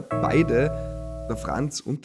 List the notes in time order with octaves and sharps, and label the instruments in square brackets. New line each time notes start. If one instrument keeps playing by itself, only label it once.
[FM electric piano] A#1 D#3 C#5 E5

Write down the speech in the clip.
beide, der Franz und